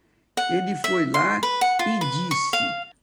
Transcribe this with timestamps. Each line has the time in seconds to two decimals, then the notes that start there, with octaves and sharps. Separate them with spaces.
0.37 F#5
0.84 E5
1.14 C6
1.43 B4
1.61 F#5
1.79 F4
2.01 B4
2.31 C#6
2.53 F5